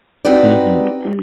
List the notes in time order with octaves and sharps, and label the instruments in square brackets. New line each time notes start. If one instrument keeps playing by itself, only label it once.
[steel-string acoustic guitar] C4 D#4 F#4 G4 B4 D5